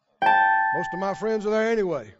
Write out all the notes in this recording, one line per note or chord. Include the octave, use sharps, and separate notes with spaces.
G5 A5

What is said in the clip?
Most of my friends are there anyway.